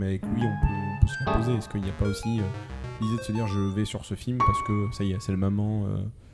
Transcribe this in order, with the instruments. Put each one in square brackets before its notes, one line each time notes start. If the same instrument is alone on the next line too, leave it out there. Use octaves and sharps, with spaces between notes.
[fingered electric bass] G#3 D4
[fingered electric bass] D3 [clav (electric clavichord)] G#5
[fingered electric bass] C#3 [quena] A5
[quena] G6
[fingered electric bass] G2 D#3 C#4 [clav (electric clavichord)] G3 A3 G#4 [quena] A5
[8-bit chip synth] D#2
A#4
G#5
C3
G#2
C2
B2
C#6
C5
A5
D6
[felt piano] C#6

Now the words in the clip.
mais avec lui, on peut, on peut se la poser. Est-ce qu'il n'y a pas aussi l'idée de se dire, je vais sur ce film parce que ça y est, c'est le maman.